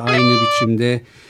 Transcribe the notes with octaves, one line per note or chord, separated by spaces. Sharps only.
G#4
E5
D5